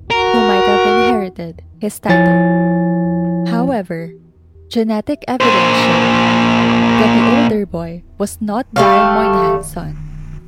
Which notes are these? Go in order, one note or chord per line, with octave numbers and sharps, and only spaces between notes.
F#4 A#4
F3 E4 C#5 G#5 A6
A#2 C5
G3 A3 F5